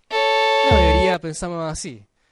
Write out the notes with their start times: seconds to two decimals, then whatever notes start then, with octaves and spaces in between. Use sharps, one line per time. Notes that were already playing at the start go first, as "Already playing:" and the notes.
0.11 A4 C#5
0.71 C#2